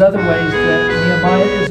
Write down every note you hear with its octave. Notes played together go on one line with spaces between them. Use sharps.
G#2 F#4
G#3 B3 G#4
G#2 B4
G#3 B3 C#5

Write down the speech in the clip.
other ways that Nehemiah is